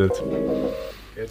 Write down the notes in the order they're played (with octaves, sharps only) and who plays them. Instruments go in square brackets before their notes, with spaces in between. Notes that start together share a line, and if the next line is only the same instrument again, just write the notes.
[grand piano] C5
[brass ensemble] C2 C3 D#3 G#3 [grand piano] A#4 C#5
[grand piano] A#4 C#5
C5 D#5
C5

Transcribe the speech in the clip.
it. Good